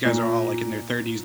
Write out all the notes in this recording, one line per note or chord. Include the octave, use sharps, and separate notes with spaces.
A#2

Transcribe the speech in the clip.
guys are all like in their thirties